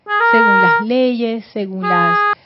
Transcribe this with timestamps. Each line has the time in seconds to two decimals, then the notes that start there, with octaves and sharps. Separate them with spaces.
0.08 G#4
0.20 A#4
1.83 G#4